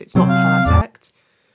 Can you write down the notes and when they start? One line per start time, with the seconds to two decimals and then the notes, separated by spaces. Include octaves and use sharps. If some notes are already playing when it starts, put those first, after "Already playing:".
0.15 C3 F#3 C4
0.29 F5
0.66 E2 A2 D5